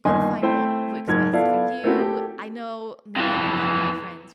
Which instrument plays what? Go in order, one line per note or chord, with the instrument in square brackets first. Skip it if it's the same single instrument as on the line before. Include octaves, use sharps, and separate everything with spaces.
[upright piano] G1 D#2 D#5 G#5 C6
A3 C4 E4 C5 G5
F#1 G#2 G#6
B3 E4 F4 A4 D5 F5
A3 A#3 C4 C#4 E4 F#4
G4 A4
[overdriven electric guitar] F2 E3